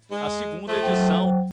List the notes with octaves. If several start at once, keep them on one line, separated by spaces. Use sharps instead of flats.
G#3
F3 A3
F#3 C5 G5